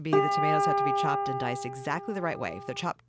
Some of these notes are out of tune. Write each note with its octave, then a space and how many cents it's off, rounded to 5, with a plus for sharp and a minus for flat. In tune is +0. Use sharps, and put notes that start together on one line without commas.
G4 +35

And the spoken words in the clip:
be, the tomatoes have to be chopped and diced exactly the right way. If they're chopped